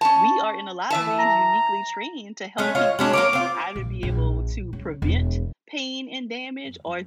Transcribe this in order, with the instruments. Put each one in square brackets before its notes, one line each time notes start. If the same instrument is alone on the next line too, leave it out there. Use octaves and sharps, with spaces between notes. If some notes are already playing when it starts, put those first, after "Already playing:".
[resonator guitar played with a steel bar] C#4 A5
E3 E5 A5
[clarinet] A#5
[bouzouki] G#3 A3 C#4
F4 C#5 D#5
G#3 C#4 D4
[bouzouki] A#3 A#4 C#5 [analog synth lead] D6
[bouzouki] C4 F4
[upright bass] A#1
A#1
C#3
E1